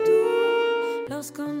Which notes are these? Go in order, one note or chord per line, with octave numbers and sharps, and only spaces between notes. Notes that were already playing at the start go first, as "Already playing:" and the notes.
Already playing: A4
A#4